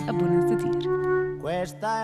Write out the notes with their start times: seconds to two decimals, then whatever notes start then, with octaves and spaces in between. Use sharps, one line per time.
0.09 F4
0.82 F#4
0.99 F#4